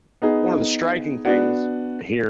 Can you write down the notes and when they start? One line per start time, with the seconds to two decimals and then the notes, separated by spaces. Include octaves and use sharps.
0.22 B3 D#4 G#4
1.25 B3 D4 F#4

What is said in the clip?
one of the striking things here